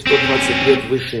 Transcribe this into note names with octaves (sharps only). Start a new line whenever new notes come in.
C4 C#4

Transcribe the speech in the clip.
120 лет в высший